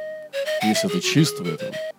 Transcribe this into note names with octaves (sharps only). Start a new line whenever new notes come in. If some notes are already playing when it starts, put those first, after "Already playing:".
Already playing: D#5
C#5
D#5
F#5
E5
G#4
F#4
G#4
A4
C5
D#5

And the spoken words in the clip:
Если ты чист в этом,